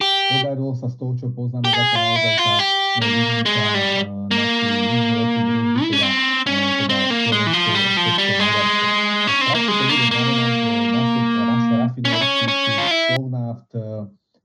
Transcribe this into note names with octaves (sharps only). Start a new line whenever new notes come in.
G4
G4
G#4
F4
E4
F4
G4
A#3
G#3
G3
A#3
E4
C#4
C4
C#4
C4
A#3
G#3
E3
F3
G3
F3
G3
G#3
C#4
C4
A#3
G#3
A#3
A#3
C#4
E4
C#4
C#4
F4
E4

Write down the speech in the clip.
Podarilo sa z toho, čo poznáme zatiaľ naozaj tá výnimka e, na tú južnú vetu družby, teda E, teda Slovensko, Česko, Maďarsko. V praxi to bude znamenať, že naše, naše rafinérky, či už Slovnaft, e,